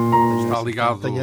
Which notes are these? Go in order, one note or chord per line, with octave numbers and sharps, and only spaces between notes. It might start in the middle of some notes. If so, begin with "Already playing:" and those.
Already playing: A#2 C6
A#2 A#5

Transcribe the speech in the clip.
tenho Está ligado.